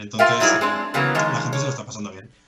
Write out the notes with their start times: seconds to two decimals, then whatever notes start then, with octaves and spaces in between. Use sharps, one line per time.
0.19 F4 A#4 E5 F5 G5
0.40 F#3 G3 D#4 E4 G#4
0.61 G#3 C4 D4
0.94 C#3 E3 F#3 A#3 B3
1.15 D#3 F3 G#3
1.53 C#5